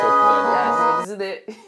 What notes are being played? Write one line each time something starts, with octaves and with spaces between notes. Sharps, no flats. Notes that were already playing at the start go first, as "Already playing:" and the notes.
Already playing: G#4 B4 D#5
C#4
C#4
A#3
A#3
A#3